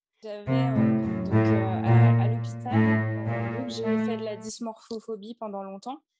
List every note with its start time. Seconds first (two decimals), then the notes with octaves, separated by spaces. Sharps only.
0.48 C3
0.76 A2
1.04 F#2
1.32 A2
1.87 A#2
2.72 A2
3.28 A#2
3.84 A3